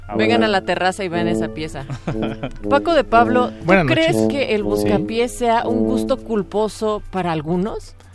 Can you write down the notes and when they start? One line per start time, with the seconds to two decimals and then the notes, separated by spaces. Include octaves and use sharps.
0.13 A2
1.13 A2
2.12 A2
2.63 G#2
3.12 A2
4.12 A2
4.62 G#2
5.62 A2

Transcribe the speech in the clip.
Vengan a la terraza y vean esa pieza. Paco de Pablo, ¿tú Buenas crees noches. que el buscapiés sea un gusto culposo para algunos?